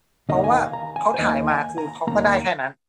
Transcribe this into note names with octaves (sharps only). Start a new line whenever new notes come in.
D#2 D#3 A#3 D#5
A#5
G#5
F5
A#5
G#5
C5
D#2 D#3 A#3 D#5
G#5
A#5
D#2 D#3 A#3 A#5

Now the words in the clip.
เพราะว่าเขาถ่ายมาคือเขาก็ได้แค่นั้น